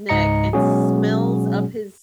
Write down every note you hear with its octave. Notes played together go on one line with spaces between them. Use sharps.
C#2 G#2 D#5 A#5 C#7
B2 F#3 G#3 C#4 F#4 G#4